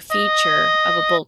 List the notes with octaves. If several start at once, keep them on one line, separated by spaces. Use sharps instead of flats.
D#5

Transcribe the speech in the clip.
feature of a bull